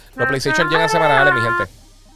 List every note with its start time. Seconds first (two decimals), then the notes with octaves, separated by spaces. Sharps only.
0.18 C4
0.47 D#4
0.61 F4
0.75 A4
0.89 A4
1.03 A4
1.18 F#4
1.32 F4
1.46 F4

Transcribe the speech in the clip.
Los PlayStation llegan semanales, mi gente.